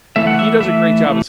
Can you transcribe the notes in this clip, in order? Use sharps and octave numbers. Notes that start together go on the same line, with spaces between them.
E3 A3 E5
F#5
E5
E3 A3 E5
E3 A3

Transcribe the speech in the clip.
He does a great job as